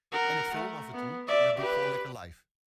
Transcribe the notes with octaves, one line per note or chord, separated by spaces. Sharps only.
A#4 F#5
A3
B3
D5 E5
G4 B4